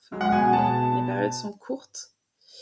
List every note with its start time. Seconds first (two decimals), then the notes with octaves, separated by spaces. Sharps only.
0.12 G#3
0.21 F#5
0.32 B2 G#5
0.53 B2 A5